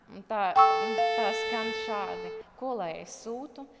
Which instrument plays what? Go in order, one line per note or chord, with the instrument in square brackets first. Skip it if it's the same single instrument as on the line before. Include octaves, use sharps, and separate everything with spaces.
[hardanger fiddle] A4 [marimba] G5 C#6 E6
[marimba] F5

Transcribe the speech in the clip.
Tā, tā skan šādi: Ko lai es sūtu,